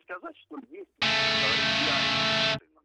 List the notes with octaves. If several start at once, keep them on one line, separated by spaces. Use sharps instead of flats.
C#3 A3